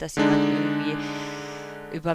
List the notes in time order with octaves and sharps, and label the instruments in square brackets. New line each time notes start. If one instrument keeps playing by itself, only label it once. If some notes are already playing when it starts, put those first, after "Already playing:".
[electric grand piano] D3 G#3 D4 D#4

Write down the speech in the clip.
dass jemand irgendwie über